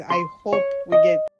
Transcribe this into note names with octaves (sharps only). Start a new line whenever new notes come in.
C6
C#5
D#5